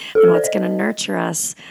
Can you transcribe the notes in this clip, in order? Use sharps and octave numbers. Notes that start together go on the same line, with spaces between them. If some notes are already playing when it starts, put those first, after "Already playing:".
A4
C5
D5
D#5